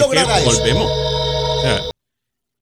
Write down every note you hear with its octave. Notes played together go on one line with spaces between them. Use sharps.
B1 C#3 A4 B4 D#5 A#5